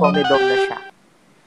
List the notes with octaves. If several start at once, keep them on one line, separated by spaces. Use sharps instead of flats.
D#5
G5
F#5
G4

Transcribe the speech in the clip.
comedone na siya